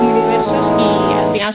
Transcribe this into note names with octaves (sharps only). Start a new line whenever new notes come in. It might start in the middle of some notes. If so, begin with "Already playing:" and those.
Already playing: E3 A3 C#4 F#4 A4
A2 E3 G#3 B3 D#4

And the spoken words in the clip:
muy diversas y al final